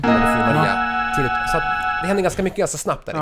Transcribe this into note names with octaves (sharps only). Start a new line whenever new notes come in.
A#3 D#5 F#5 G#5 E6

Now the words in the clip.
nuvarande fru Maria. Till ett, så att det hände ganska mycket ganska snabbt där Ja.